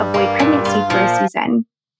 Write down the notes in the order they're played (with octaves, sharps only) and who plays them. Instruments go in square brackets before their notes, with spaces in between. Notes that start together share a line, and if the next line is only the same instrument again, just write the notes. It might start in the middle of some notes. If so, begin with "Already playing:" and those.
Already playing: [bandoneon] G2 G3
[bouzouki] A#3
A#2
[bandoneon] G2 [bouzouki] F4
[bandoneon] A#2 [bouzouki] F3